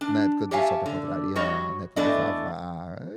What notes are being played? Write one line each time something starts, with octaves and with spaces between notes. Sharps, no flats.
D4
G4 C#5 E5 F5 G#5 A5
D3
G3 F#4 C#5 D#5
E3 A3 B3 D4 D5 D#5